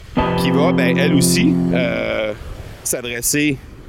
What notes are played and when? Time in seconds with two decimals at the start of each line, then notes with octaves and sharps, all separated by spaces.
0.17 F2 C3 B4 D#5 A5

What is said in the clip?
qui va, ben, elle aussi, euh, s'adresser